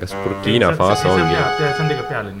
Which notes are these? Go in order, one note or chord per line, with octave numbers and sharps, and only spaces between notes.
G2
G#4 F#5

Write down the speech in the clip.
kas Burkina Faso ongi. see on tegelikult pealinn